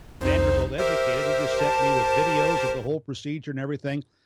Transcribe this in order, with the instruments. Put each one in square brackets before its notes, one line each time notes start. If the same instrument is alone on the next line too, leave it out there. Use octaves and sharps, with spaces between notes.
[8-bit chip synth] C2 F2 D#4 [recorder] C5
[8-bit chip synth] G4 A#4 C5 [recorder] E5
[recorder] A5